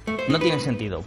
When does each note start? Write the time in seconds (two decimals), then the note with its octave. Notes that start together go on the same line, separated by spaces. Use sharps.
0.07 A3
0.19 C5
0.30 D#4
0.41 B4